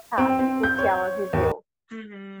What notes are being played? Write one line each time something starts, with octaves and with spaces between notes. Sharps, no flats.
C4
C4
G6
C#5
D#2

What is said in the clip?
sabe o que ela viveu, uhum.